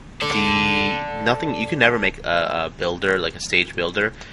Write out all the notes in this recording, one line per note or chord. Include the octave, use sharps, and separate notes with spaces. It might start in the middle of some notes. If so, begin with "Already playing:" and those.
A4 D5